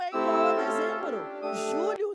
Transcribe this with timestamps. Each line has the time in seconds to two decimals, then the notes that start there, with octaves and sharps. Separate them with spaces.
0.12 A3 C4 E4 G4 E6
0.56 A3 C#4 F4 A4
0.99 D4 G4
1.42 A3 D4 G4 D#6